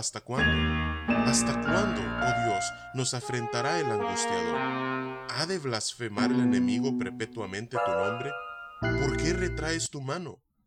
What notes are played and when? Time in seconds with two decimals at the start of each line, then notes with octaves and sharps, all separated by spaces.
0.37 D#2 G#6 F7
1.08 A#1 A#2 D5 E7
1.65 A#1 F6
2.18 F5 F6
3.22 G#4
3.99 A#3
4.51 C3
6.18 B2
7.75 B4 D5 F5 G#5 E6 F6
8.03 D#6 F6
8.81 A#1 A#2 E4 G4 F#6 C7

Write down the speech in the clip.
hasta cuándo. ¿Hasta cuándo, oh Dios, nos afrentará el angustiador? ¿Ha de blasfemar el enemigo perpetuamente tu nombre? ¿Por qué retraes tu mano?